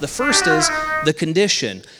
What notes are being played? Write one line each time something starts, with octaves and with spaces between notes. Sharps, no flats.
D4
G4
F#4
F4
E4
D#4
D#4